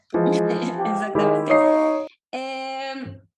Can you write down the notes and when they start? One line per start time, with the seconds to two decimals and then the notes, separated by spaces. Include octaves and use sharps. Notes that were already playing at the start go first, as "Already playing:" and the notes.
0.14 E3 F3 G#3
0.78 G4
1.15 D#3 G#3 E4 G4
1.50 D#4 C#5 D#6 C7